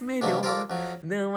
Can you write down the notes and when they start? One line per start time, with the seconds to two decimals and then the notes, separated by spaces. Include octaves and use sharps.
0.22 C3 D#3 E3 F#3 A#3 D4
0.43 F4 G4 A4 A#4 C5 D5
0.70 F2 F#3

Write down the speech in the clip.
melhor, não